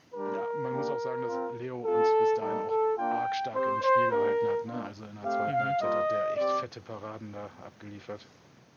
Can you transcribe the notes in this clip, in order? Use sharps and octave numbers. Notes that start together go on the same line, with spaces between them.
G3 D4 G4 A#4
A#3 D4 G4
C4 F4
C4 F4 A4
G3 A#3 D#4 A4
A4
A#3 D4 F4 G5
C4 G4 C5
C5
A#3 D4 G4 A#4
A#3 D4 F4
A3 C4 G4 F5
F5
G3 A#3 F4 D#5
C4 G4 D5